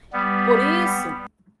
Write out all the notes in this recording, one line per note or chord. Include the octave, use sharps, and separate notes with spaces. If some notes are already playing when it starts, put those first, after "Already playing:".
G3 B3